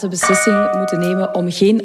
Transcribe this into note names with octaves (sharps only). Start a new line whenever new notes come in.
D#5 F#5 D6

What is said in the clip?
de beslissing moeten nemen om geen